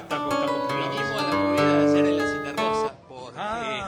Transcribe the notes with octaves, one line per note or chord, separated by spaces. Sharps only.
D4
C#4
B4
C#3
G#4
D4
G2
D3
D#5
G#4
A3